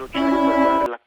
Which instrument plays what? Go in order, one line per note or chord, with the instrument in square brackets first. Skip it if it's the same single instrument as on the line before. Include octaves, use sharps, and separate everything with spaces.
[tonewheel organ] C#4 [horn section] E4 [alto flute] D5